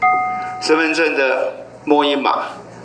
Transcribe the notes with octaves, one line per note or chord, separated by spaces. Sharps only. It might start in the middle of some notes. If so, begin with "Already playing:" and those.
F#5 D#6 C7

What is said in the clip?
身份证的摸一码，